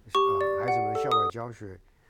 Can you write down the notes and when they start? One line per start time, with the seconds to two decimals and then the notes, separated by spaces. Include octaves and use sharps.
0.15 G4 C#6
0.41 D5
0.68 F#5
0.95 A4
1.12 D#6